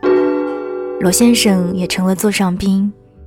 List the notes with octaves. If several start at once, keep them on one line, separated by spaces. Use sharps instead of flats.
D4 F#4 G#4 B4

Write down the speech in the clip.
罗先生也成了座上宾，